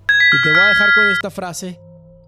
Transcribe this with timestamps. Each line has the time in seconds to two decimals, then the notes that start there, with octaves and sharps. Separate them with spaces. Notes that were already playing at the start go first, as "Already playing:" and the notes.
0.09 G#6
0.20 B6
0.32 F6
0.43 F6
0.55 F6